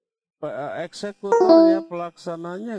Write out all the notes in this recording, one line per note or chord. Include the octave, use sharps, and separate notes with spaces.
A#4
F#4
E4